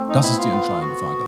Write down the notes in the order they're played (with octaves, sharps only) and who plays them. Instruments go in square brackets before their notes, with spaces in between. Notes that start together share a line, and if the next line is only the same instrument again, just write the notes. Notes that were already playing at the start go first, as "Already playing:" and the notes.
Already playing: [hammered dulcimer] A3 C4
[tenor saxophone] D#4
[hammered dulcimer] B3 [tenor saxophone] E4
[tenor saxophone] F4
[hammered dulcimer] B3
[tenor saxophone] F#4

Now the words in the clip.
Das ist die entscheidende Frage.